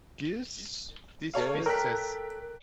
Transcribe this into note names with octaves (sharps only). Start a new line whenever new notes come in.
A4 C#5 F5
A4 A#4 G5 F#6 B6